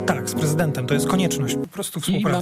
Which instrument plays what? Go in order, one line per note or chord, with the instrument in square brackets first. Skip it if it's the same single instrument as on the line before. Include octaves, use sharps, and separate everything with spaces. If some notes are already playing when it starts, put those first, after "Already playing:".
Already playing: [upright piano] G#2 F#3 B3
G#2 F#3 B3
E2 C#3 G#3 B3
C#3 G#3 B3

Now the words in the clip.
Tak, z prezydentem. To jest konieczność po prostu I współpracy.